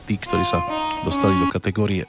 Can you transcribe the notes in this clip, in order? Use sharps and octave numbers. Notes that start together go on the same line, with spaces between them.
F4
D#4
C#4